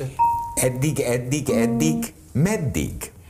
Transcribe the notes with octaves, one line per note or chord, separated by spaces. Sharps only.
A#5
A#3 G#4